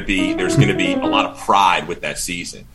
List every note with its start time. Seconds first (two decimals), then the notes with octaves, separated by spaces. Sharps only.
0.18 D#4
0.27 E4
0.38 F#4
0.47 E4
0.61 F#4
0.75 E4
0.85 C#4
0.93 C4
1.03 D#4
1.12 C#4